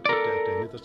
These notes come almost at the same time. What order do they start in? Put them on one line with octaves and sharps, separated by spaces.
D5 A#4 A4